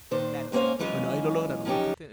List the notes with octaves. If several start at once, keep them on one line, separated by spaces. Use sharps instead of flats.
A#2 D#3 D4 C5
G#2 A#3 C#4 C5 F5
E3 F#3 G#3 C#4 F4
F3 F#3 B3 C#4 D#4 G4